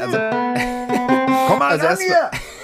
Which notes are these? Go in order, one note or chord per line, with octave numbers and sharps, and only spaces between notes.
A3
B3
B3
C4
C4